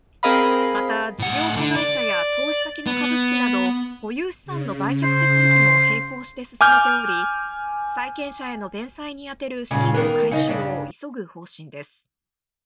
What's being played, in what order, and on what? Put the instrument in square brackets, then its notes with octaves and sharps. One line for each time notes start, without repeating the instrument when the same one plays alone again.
[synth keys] C4 G#4 A#4 D#5 F5 B5
[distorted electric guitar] A2 F#5
D3
D5
B3
[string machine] C#3
[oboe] C5
[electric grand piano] G#5 D6 F6 G6
[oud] G2 A#2 C#3
D#3 A#3 B3
C#3 D#4
G2 C#3 D4